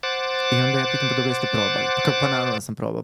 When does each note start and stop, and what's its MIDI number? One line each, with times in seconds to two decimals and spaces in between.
0.03 2.58 72
0.03 2.58 78
0.03 2.58 86
0.03 2.58 93